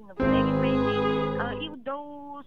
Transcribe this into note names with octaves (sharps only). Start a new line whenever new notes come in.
G#1 C4 G#4 B4